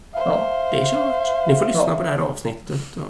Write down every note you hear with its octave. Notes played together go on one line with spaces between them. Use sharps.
C5 E5 F5